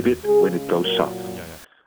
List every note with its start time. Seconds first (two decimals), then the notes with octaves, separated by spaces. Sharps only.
0.24 C#3 G#3 G#4
0.81 A#2 F#3 A#4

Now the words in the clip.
Mhm. weet when it goes south, Ja, ja.